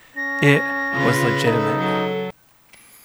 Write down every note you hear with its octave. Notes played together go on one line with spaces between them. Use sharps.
C#4 A#6
C#3 F4 B4
D#4 A4
F#3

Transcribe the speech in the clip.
it was legitimate.